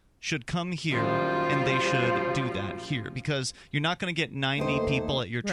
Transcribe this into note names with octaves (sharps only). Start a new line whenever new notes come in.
F#2 A#2 D#3 F3 G3 F4 C5
D#2 A3 D#4 C5